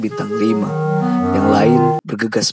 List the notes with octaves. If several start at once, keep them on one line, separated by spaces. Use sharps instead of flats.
G#4
G#4
F#3
D#3
F#3
B3
F#2
D#3
D#3
F4